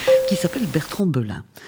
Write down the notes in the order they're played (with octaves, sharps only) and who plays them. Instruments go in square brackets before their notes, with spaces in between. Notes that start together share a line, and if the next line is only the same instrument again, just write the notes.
[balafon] C5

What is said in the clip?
qui s'appelle Bertrand Belin.